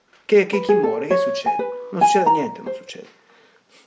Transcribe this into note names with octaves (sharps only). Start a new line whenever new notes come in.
B4
G#4
A4
C#5
G#5
B4
G#5
A#5
C5